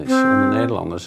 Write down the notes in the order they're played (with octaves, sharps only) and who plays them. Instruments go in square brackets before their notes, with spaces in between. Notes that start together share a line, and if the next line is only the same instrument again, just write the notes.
[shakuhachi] C4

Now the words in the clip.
is onder Nederlanders.